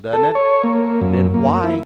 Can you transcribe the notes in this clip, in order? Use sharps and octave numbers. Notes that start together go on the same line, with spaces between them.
A4
C#5
A#3
F#2
A#3
E4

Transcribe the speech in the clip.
doesn't it? Then why